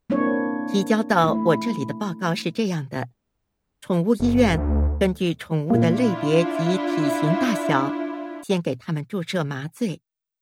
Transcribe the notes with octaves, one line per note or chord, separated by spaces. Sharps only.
A#3 C4 D4 E4 C#5
A3 E4
F#1
D2
A#2 A#3 D4 E4 F4